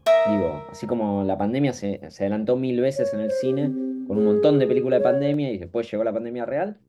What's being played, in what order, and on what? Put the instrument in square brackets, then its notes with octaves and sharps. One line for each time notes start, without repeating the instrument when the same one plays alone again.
[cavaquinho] A#4 E5 A#5 D#6
[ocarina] C#5
C5
G4
C4
G#4
C#5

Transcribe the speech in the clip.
digo, así como la pandemia se adelantó mil veces en el cine con un montón de películas de pandemia y después llegó la pandemia real.